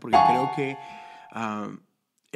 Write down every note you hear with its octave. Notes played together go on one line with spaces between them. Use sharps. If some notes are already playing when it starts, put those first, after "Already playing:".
F5 F#5 G#5 A5 C#6